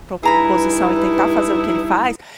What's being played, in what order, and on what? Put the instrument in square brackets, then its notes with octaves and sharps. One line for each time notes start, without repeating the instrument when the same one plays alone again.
[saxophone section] G2 D#4 E4 [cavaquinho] G#4 A#5 B5 [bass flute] B4